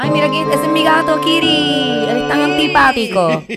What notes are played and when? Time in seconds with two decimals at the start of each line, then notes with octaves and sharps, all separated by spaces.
0.03 D#3 G#3 C4 D5
0.45 D3
1.42 F2 F#5
2.33 C#5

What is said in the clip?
Ay, mira quién. Ese es mi gato, Kiri. Él es tan antipático.